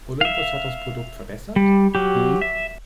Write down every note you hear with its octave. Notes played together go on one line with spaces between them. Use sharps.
E5 F5
G3
F#3 G4
E5